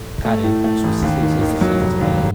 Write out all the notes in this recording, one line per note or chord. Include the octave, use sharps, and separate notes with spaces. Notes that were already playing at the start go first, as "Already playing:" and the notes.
A3
A2
A3
A1
D#2
D#3
D#3
F#3
F1
D#2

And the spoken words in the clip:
cut it to sixty 60% and then